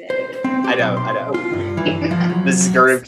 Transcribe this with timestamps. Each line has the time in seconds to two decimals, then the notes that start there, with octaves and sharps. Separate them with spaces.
0.10 C5
0.44 C4
0.64 G4
0.79 B1
0.97 C6
1.34 F4
1.53 G2
1.77 E3
1.91 G2
2.11 F3
2.30 F#3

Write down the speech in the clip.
that. I know, I know. This is Garuk,